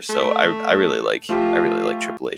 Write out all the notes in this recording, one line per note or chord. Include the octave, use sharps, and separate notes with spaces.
A3
F3 A3 F4 G4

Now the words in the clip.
So I, I really like I really like Triple H.